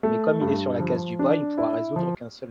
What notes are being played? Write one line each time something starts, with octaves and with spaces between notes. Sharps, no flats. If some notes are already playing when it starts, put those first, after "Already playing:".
A3
G2
F3
D4
E4
F3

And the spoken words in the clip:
Mais comme il est sur la case du bas, il ne pourra résoudre qu'un seul